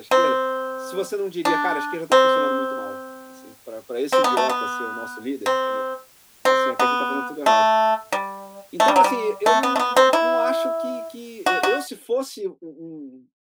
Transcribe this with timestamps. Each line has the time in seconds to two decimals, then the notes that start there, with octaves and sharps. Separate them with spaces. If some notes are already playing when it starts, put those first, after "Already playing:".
0.11 C4
1.45 D4
2.12 C4
4.12 C4
4.24 B3
4.37 A3
4.49 B3
5.46 C4
6.45 C4
6.79 B3
7.46 A3
8.12 G3
8.80 A3
8.88 G3
8.96 F#3
9.04 G3
9.46 A3
9.63 B3
9.76 A3
9.80 B3
9.96 C4
10.13 E4
11.46 F#4
11.63 F#4